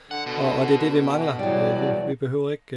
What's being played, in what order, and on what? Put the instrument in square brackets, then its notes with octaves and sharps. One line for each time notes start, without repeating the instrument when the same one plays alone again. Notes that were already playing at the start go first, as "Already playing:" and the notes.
[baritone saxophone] D3 [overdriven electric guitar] F#5
[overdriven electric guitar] B2
[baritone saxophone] E2 [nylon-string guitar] F#3 G3 [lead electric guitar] D5